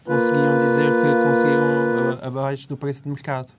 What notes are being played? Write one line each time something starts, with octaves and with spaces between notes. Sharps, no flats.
A#3 F4 B4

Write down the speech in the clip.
conseguiam dizer que conseguiram abaixo do preço de mercado.